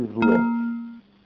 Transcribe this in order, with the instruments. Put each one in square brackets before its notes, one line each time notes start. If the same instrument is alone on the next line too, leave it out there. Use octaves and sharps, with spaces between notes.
[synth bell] A#3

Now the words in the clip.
зло.